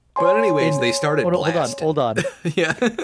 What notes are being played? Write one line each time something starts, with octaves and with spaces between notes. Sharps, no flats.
C#5 G#5 C6